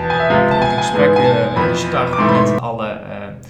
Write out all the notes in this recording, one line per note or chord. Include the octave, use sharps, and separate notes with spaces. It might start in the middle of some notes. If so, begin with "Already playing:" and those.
Already playing: E2 B2 B3 A5
G#5
E5
C3 F3 G#3 B3 F5
A5
G#5
G#5
G#2 E3 G#3 B3
G#5
A5
F2 E3 B3 B5
D6
G#2 E3 A3 C6
B5
C6